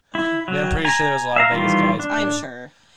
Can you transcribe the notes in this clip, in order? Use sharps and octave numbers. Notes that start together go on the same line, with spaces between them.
E4
F#3
G#5 A#5
E5 F5 A#5
D#3 E3 G3 F4
D4